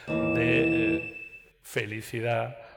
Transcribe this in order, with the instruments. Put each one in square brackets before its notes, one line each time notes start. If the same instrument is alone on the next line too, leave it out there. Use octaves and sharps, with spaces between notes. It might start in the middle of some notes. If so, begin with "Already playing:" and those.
[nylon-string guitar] D#2 E3 A#3 [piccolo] E7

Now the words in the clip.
de eh, felicidad,